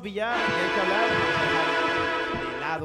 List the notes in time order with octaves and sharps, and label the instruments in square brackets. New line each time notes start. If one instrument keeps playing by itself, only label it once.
[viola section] C#4 D4 E4 F4 A4 B4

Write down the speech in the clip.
Villar, y hay que hablar, vamos a dejar de lado